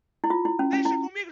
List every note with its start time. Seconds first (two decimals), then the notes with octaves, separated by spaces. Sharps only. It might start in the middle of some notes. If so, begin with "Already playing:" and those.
0.24 E4
0.30 F4
0.45 E4
0.59 C#4
0.73 C#4
0.85 E4